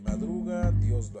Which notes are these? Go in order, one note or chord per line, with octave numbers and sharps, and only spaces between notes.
F#3 A3
G1